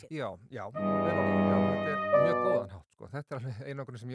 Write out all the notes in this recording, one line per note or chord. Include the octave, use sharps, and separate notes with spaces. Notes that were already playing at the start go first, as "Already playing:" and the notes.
E2 G2 D#5
B2 D5